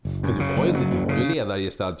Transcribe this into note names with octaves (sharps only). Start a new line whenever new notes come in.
F#1
F#2
C#3
F#1
F#3
F#1
C#3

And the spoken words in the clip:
Men du var ju, du var ju ledargestalt.